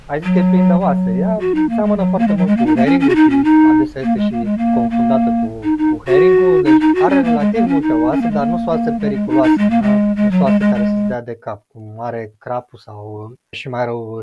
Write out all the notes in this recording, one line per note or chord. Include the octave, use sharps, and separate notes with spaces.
F#3
F#3
F#4
D#4
A#3
G#3
F#3
A#3
G#3
F#3
G#3
A#3
D#4
A#3
C#4
C#4
F#4
D#4
C#4
D#4
A#3
G#3
A#3
G#3
A#3
A#3
D#4
D#4
F#4
D#4
D#4
F#4
C#4
A#3
G#3
A#3
C#4
D#4
C#4
A#3
G#3
A#3
A#3
G#3
G#3
D#4
D#4
G#3
A#3
G#3
G#3
F#3
G#3
G#3
G#3